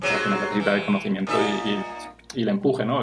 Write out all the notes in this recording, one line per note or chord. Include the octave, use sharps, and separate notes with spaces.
G#2 F#3 C4
E3
A#2 D#4 E5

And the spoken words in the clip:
Porque al final necesitas el conocimiento y, y, el empuje, ¿no?